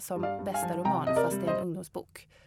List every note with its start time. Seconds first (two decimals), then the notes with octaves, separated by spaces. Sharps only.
0.16 G2
0.23 D5 F5
0.39 G2
0.54 F5 G#5
0.62 F3
0.85 C3 G5 A#5
1.07 C3 D#5
1.16 A#4 D5
1.31 G3
1.47 C5 D#5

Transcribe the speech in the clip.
som bästa roman fast det är en ungdomsbok.